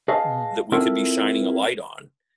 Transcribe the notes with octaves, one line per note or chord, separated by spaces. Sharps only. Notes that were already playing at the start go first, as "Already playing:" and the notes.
G#4 B4 D#5 F5 A5
C4 E4 F4 A4 A#4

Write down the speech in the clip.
mm. that we could be shining a light on